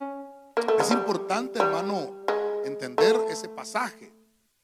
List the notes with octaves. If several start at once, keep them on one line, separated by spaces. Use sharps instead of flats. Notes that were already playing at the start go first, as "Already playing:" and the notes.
Already playing: C#4
A#3
A3
G#3
G3
G3
G#3
A3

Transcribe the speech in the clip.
Es importante, hermano, entender ese pasaje,